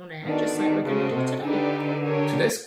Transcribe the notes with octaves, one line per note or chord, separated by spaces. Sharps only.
D#3 B3 D4 F#4 A4 D5
D#3
C#3 F#4 A4 C5 D#5
C3
D3 D#4 G4 B4 D5
D4 G4 A#4 C#5